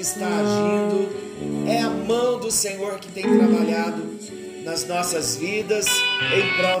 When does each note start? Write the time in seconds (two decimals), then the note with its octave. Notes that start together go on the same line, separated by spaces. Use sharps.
0.16 G#3
1.35 D2
3.23 G#3 A3 B3 G#4 A#4
5.88 B4
6.21 C3
6.40 F#4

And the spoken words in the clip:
está agindo, é a mão do Senhor que tem trabalhado nas nossas vidas em prol